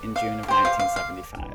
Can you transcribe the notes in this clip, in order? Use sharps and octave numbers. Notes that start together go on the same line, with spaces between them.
F5
G4 C5
F5
F5
F5